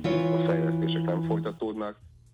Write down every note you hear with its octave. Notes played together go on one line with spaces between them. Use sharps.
E3 F4 C#5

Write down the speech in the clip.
a, fejlesztések nem folytatódnak.